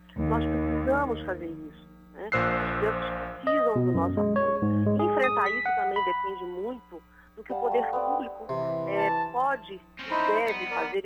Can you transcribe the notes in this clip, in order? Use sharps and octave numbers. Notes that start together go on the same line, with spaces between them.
D#2
A#1 A#2 C5 E6 F#6 C7
D#5
B2
F#2
G#3
C#5
G#2
G#3
G#4
D#6
B6
F#5
B5
G3 F5 F#5 A5
A3
B3 C4 D5
C3 E3
A5
C4 C#4
D#4 E4 C5
G3 B3
A#4 D5